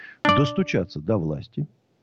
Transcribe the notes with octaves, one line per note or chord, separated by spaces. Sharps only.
D4 D5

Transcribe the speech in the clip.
Достучаться до власти.